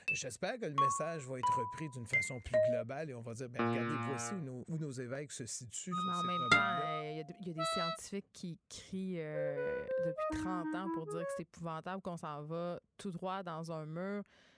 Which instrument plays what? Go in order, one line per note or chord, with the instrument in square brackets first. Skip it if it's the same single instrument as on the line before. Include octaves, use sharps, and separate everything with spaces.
[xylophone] E7
C#6
B5
C7
D#5
[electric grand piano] A#2
[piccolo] D#6
[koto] F5
[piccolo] E5
[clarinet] C5
B4
C5
D#5
D#4
D#4
E4
G#4
C#5